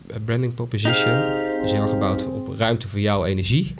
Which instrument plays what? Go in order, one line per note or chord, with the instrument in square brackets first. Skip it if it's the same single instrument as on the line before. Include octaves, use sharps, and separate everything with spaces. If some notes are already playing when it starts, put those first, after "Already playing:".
[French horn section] C4 G#4 [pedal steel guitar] D#4 G4 F5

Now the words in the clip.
Branding Proposition, is heel erg gebouwd op ruimte voor jouw energie.